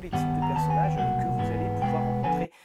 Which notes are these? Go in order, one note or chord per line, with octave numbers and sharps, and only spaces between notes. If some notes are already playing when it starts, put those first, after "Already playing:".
G2 D#3 G3 B3 F#5
A#5
D#2 D#3 B3 A5
G#5
G5
C2 B2 F#3 A#3 F#5
G#2 E3 G#3 B3
B2 G#3 B3 G5
D3 F3 B3 G#5